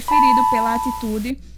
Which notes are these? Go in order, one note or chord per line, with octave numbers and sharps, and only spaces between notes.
A5 B5